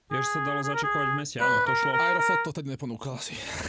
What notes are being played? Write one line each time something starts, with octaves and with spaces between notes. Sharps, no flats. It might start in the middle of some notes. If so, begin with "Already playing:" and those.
G#4
G#4
A#4
G#4
B4
A#4
A#4
A#4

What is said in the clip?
Je, že sa dalo začekovať v meste, áno, to šlo. Aeroflot to tedy neponúkal asi.